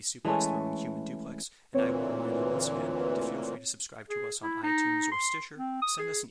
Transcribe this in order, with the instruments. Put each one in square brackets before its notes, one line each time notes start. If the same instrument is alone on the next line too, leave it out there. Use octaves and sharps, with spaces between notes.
[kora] E3 G#3 A3 C#4
[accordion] D2 A#2 E3 [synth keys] C4 C#5
[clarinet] G#4
E4
D#4
C6
C4
D#6
G#4